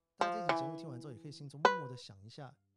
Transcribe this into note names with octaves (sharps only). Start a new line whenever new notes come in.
F3
E3
B4